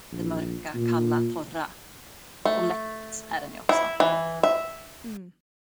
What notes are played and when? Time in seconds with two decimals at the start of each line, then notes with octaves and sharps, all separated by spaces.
0.12 A#1
0.74 A#2
2.45 A3
3.69 E4
4.00 E3
4.43 E5